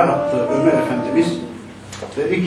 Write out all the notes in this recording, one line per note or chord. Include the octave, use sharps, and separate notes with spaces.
D4
D#4
D4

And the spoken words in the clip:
attı Ömer Efendimiz. Dedi